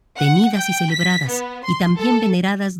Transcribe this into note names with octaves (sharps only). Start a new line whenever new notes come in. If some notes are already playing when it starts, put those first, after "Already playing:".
F#5
G5
B6
B3
C6
A4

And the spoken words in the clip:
tenidas y celebradas, y también veneradas